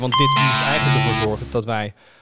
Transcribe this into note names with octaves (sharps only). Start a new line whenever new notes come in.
C#3 C6
A2
C#2 C#3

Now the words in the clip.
Want dit moest eigenlijk ervoor zorgen dat wij